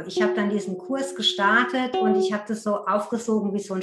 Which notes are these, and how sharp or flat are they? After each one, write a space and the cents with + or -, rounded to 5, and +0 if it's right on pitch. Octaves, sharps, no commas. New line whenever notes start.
F#4 -35
F#4 +30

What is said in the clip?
Ich habe dann diesen Kurs gestartet und ich habe das so aufgesogen wie so ein